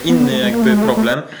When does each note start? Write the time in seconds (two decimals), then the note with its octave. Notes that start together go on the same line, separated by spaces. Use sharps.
0.09 B3
0.20 B3
0.31 A3
0.43 G#3
0.52 A#3
0.62 A3
0.72 G#3
0.82 A3
0.97 A3